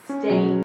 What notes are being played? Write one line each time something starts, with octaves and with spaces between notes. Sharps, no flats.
C#4
G#3
B2 F#3